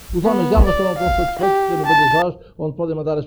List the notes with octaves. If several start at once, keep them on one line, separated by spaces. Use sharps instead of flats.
B3
D5
F5
G4
A5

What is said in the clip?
Os homens de Elvas estão não estão satisfeitos por terem Badajoz, onde podem mandar as